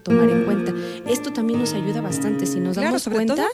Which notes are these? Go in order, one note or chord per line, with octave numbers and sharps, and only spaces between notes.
A#3
F3
D4
D#3
C#3